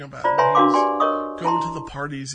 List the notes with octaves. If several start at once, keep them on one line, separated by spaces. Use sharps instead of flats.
F4 C5 D5 A#5
B4 C#5 E5 G#5 A#5 C6
D4 F#4 A#4 F5 C6 D6
G4 D5 G#5 C6
A#4 C#5 D#5 C#6 D#6
E4 A5 A#5 C6